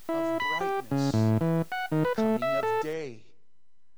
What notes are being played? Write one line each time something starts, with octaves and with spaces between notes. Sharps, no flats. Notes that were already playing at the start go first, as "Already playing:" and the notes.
E4
B5
G4
C#3
A2
E3
F#5
D#3
B4
A3
E5
A4